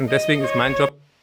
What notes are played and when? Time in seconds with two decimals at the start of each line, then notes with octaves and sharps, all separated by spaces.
0.08 D#5
0.44 C#5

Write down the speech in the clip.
Und deswegen ist mein Job,